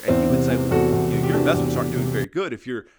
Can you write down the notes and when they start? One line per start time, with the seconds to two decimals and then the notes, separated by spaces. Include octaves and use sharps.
0.08 E2 C4 E4
0.30 C3
0.50 E3
0.71 E2 F#4 A4
0.92 E2
1.12 C3
1.23 G4
1.33 E3 D4 F#4
1.54 E2
1.76 E2
1.96 C3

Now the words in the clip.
And you would say, well, you know, your investments aren't doing very good if you're,